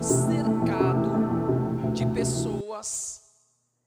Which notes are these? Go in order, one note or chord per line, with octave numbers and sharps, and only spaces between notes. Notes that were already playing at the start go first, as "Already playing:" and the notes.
Already playing: E2 E3 A3
C3
E3
A3
E2
C3
E3
A3
E2
C3
E3
D2
D2
C3
E3